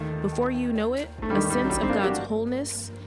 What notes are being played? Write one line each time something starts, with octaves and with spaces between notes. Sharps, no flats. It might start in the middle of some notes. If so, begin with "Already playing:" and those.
Already playing: D#2 D#3 A3
A3
G2 D#3 G3
G3
F#3
G3
C4
A#3 D4
G4
D4 F#4